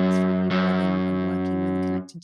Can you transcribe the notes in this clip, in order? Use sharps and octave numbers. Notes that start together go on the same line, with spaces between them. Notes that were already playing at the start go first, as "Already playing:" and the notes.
Already playing: F#2
F#2